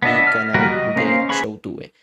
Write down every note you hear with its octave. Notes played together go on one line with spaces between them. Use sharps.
B3 D4 D#5 E5
F6
G3 A#3 F#4 A#4 B4
D#5
A#3 C#4 C5 F5
G#4 B4 B5 C#6